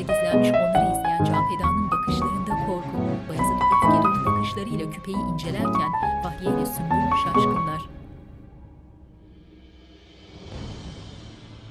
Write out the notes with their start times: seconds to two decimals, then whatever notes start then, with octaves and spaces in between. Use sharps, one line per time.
0.09 D#5
0.31 B2 G#3 B3 D#5
0.54 E5
0.75 A1 F#5
1.05 G#5
1.19 G#2 D#3
1.34 B5
1.63 E1 C#6
1.92 D#6
2.07 D#2 D#3 F#3 B3
2.22 C#6
2.50 A1 A5
2.94 A2 F#3 B3
3.39 B1 B5
3.61 B5
3.72 C#6
3.82 A2 E3 A3 D#4 B5
4.05 D#6
4.27 G#2 C#6
4.70 D#3 G#3
5.14 B1 B5
5.58 A2 F#3 A3 C#4
5.65 D#6
5.75 C#6
5.84 B5
5.93 A5
6.02 C#2 G#5
6.46 C#3 G#3 B3
6.91 E2 A5
7.11 C#6
7.34 B2 G#3 B3 C#6
7.56 C#6